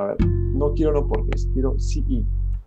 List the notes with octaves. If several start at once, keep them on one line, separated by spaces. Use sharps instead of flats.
F#1 F4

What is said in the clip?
a ver, no quiero no porque, quiero sí y